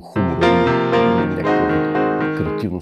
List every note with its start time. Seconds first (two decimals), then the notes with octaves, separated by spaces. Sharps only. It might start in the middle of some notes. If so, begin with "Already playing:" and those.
0.16 C3
0.41 F3 A#3 F4 A#4
0.67 C3
0.92 F3 A#3 F4 A#4
1.18 D#3
1.44 G#3 C4 D#4 F#4
1.69 D#3
1.95 G#3 C4 D#4 F#4
2.20 D#3
2.46 G#3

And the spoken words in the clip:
хумора или някакъв вид креативно